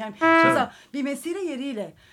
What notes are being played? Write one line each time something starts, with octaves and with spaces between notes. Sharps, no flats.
E4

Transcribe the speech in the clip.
Yani Tabii. mesela bir mesire yeriyle